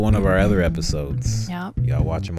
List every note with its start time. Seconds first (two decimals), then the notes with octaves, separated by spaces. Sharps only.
0.09 G2
0.24 D3
0.38 F#3
0.53 E3
0.67 E3
0.89 D3
1.11 B2
1.25 A2
1.77 B2
1.99 G2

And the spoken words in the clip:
one of our other episodes. Yep. You gotta watch them